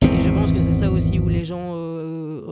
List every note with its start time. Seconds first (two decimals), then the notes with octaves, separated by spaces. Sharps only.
0.01 G#1 E2 B2 C4